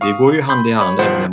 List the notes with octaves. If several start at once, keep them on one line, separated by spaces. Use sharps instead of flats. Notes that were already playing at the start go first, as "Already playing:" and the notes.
F5 C#6 D#6
B5 C6 G6
C#5 B5
B1 D#3 F3 C5 F#5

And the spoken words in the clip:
det går ju hand i hand även när jag